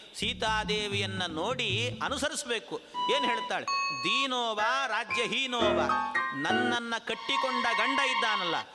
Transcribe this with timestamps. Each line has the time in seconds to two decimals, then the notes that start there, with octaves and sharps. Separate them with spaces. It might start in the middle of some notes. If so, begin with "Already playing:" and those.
0.22 D1
0.47 A#1
0.63 F3
0.77 B3
0.91 G#2
1.17 E3
1.29 F2
1.51 C#3
1.69 A2
1.92 A3
2.08 D#2
2.96 B5
3.68 C#6
4.59 E5 G#6
5.09 C6 D7 D#7
5.60 E1 F4 D#5 E5 D#7
5.88 G#5 A5 C#6 D#6 G6
6.15 C6 D6 G6 A#6 C7
6.49 A2 F#4 F#6 F7
7.07 A#5 C6 C#6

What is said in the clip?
ಸೀತಾದೇವಿಯನ್ನು ನೋಡಿ ಅನುಸರಿಸಬೇಕು. ಏನು ಹೇಳ್ತಾಳೆ? ದೀನೋವಾ ರಾಜ್ಯಹೀನೋವಾ. ನನ್ನನ್ನು ಕಟ್ಟಿಕೊಂಡ ಗಂಡ ಇದ್ದಾನಲ್ಲ,